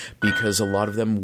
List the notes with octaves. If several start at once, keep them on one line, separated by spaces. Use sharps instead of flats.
F#6
A#6
G7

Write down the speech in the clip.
because a lot of them